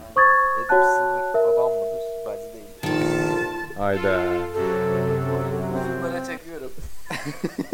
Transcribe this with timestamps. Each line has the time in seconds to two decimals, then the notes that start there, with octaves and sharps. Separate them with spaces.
0.16 C5 C#6 D#6 G#6 A6
0.69 F#4 C#5 F#5 A5 F#6
1.34 A#4 E5
2.83 A#1 D#3 F4 A4 A5
3.91 F4 A4
4.54 F#2 C3 F#3 A4
5.73 C4